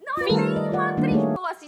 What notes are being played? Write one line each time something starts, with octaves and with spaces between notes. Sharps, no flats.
F4 B4
D#3 G3 A3 A4 A#4
D#5
F4 A#4 D5 F#5
D#3 G3 A#3 D4
A3 A#3 G#4 C#5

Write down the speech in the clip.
Não Fim. é nem uma atriz boa, assim.